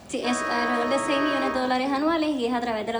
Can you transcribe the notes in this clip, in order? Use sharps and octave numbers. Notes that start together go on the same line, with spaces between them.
D#4 E4 C#5 D#5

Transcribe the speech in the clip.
Sí, es alrededor de 6 millones de dólares anuales y es a través de la